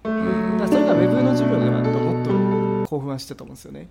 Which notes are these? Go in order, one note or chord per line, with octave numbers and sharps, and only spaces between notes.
A3
F#3
A3
D4
B2
B2
A3
B2
A4
A4
G3
A4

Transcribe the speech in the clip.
うん、だからそれが Web の授業とかだともっと 興奮はしてたと思うんですよね。